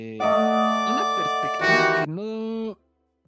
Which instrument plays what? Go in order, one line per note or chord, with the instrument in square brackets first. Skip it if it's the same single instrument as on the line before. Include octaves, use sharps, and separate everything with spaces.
[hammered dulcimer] A3 D#5 F#5 [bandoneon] D5 D6
[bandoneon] D#3 G4 [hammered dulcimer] E3 [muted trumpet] F#4